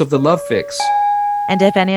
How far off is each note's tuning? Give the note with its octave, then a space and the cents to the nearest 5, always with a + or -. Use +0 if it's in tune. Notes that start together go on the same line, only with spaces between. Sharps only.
D5 -45
G#5 -20